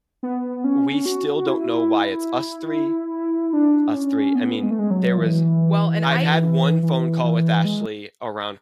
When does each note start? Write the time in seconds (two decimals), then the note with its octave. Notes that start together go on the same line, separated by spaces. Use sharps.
0.23 B3
0.64 C#4
1.06 F#4
1.47 E4
3.53 D4
3.94 C#4
4.35 B3
4.63 G#3
4.71 A3
4.79 G#3
4.91 F#3
5.18 E3
6.82 E3
7.24 E3
7.65 G#3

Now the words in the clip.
we still don't know why it's us three. Us three. I mean, there was well, and I've I had one phone call with Ashley around